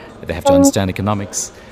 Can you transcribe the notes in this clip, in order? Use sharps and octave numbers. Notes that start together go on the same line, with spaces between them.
C#4